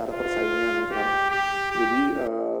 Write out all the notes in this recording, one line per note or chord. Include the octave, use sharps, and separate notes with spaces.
F4
G4
G4
G4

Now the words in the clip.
arah persaingan gitu kan. Jadi eh,